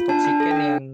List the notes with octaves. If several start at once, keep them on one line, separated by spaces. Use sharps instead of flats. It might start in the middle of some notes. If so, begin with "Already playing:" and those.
Already playing: F4
D4 A5
D4
A4
G5
D4